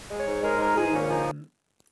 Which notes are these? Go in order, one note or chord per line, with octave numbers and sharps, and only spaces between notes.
G#3
C#5
G#2
G#3 A#4
G#2 A#4
G#2 G#4
A#2 C#4
F3 D#4